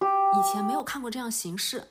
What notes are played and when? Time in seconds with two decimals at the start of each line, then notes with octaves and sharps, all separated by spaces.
0.01 G4